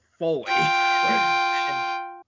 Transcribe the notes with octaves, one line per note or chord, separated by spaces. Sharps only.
F4 G5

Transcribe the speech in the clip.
Foley. Right. and